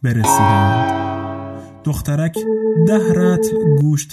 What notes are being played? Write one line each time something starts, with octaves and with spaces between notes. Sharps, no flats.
G2 C#3 E4 G5 A5 A#5
A3 A4